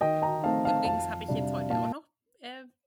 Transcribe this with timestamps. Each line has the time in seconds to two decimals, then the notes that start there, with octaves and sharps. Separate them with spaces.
0.01 D#3 D#5 G5
0.22 G5 A#5
0.43 A3 C4 D#4 F5 A5
0.65 F5 A5
0.85 F2 F5 A5
1.28 C3 G3 D4
1.70 A#2 F5 A5